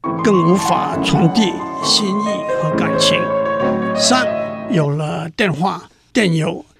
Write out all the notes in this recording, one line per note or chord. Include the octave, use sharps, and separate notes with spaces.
G#2 E3 A3 C4 E4 C#6
C6
C#6
C6
A5
F#5
G#5
F#5
F#2 D#3 A3 C#4 E4 E5
F#5
A5
C6
D#3 A3 C4 C#6
C6
D#5
C5
A2 E3 G#3 C#4 E4
C#5
C5
C#5
C#5
C#5
C#5
A2 F#3 C4 D#4 C#5
C#5
D#5
E5
D#5
E5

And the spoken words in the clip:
更无法传递心意和感情。三，有了电话、电邮、